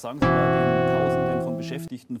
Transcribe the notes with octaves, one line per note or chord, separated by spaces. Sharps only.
F#1 B2 E3 C4 C#4 F#4